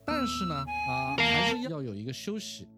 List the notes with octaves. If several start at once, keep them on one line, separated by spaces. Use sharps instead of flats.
D#2 B3 E6
G#5
F1 E2 A#4 F5 A5